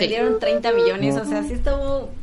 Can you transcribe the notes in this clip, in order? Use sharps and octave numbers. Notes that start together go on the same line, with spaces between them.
A4
D5
A#4
C#3
D4